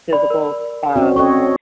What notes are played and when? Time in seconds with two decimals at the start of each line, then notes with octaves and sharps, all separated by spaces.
0.13 D5 B5
0.30 A#4
0.96 C4 C#4 F#4 D5
1.16 C#4 A4 C#5 D#5 C#6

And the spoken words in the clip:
physical um